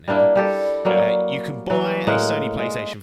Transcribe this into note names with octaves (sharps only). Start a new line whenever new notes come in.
G3 A#3 D4 E4
G3 G4 A4
F#3 G3 A#3
E3 F#3
A2 G#3 A#3 F#5
G#3